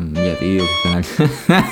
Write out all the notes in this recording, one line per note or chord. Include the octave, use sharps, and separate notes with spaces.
D5
C#6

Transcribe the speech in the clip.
mulher dele e o caralho.